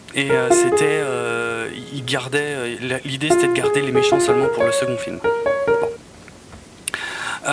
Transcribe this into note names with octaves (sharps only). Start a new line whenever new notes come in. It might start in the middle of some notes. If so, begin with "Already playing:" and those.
A#4
F4
G#4
F4
G#4
G#4
F4
G#4
A#4
C#5
A#4
C#5
A#4